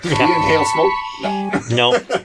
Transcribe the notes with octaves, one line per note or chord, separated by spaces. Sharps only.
A5 B5 C#6
G3 G#5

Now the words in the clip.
Did he inhale smoke? No. No,